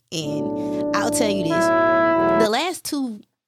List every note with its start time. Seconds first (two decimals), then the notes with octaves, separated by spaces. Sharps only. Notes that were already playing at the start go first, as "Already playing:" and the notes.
0.21 B1 A2 F#3 A3 D4
0.86 A1 A2 A3
1.50 B1 A2 F#3 E4
2.14 E2 B2 F#3 A3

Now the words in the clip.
And i'll tell you this the last two